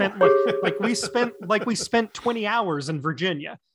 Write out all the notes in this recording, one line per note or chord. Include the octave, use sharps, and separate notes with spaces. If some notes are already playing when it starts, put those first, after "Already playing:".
G4 G#4 C#5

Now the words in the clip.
spent like like we spent like we spent 20 hours in Virginia